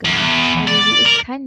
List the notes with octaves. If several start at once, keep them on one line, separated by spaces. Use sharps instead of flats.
E2
D5
A#4